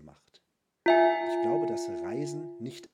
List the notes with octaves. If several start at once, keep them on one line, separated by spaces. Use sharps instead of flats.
F4 E5 G#5